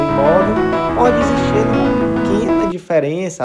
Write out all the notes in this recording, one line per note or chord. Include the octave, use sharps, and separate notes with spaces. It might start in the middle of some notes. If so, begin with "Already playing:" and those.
Already playing: E4
G#2
E3 D4
A2 E4
E3 F#4
E3 E4
E2 E4
E2 D4
E2 C#4
B2
E3
A2 C#4
A2 B3
E3
G#2 B3
E3
E4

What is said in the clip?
imóvel, pode existir ali uma pequena diferença,